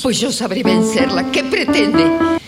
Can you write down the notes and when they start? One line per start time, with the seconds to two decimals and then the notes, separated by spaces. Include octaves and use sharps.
0.65 A3
0.99 C4
1.68 D4
1.94 E4
2.20 E4